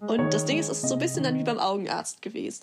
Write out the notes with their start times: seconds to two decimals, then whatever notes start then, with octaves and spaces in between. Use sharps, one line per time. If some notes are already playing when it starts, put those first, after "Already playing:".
Already playing: G#3
0.19 D#3 C#5
0.51 G#3
0.83 C3 D#5
1.14 D#3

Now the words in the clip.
Und das Ding ist, es ist so ein bisschen dann wie beim Augenarzt gewesen.